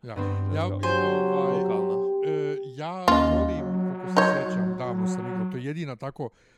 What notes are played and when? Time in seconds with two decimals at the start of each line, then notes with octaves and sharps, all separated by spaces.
0.16 G2 B3 C4
0.83 F#3 G4 C5 G#5
3.08 D#2 A#3 C#4 F4 D#5
3.57 F#3
4.17 D#4 C#5 C6 G6 G#6